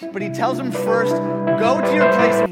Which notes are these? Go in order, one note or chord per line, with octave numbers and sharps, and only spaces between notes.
G3 E4
C3 E4
G3 D4 F4
G3
G3 B4 D5
G4 B4
C3
D4
G3 E4
G3
G3 E4
A2
C5
G3 B4 D5
A2 C5 E5
A2 B4 D5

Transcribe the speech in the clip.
but he tells them first, go to your place of